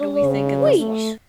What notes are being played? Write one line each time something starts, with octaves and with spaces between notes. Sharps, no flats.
C#3
A3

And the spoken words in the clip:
do we think of this one?